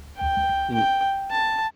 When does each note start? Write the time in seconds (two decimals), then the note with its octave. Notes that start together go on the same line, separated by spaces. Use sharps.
0.17 G5
0.74 G5
1.31 A5